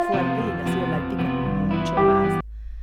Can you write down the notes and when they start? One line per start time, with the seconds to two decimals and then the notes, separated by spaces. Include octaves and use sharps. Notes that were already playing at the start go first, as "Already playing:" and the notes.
Already playing: F4
0.14 C3 F3 B3
0.40 F2
0.66 C3 F3 B3
0.93 F2
1.19 C3 F3 B3
1.45 G2
1.71 E3 B3 E4
1.97 G2 G4
2.24 E3 B3